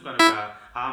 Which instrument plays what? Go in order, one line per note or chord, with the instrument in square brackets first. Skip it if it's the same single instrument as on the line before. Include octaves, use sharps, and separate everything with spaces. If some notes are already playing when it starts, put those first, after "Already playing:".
[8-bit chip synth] E4 E5